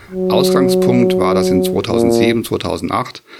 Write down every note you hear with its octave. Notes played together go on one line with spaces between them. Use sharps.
F#3
A#2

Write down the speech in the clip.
Ausgangspunkt war, dass in 2007, 2008